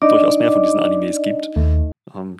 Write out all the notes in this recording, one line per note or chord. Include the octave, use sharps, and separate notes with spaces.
D4 D#4 D5 D#5 D6
D#2 A3